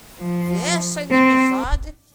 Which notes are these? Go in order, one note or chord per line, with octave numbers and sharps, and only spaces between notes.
F3
C4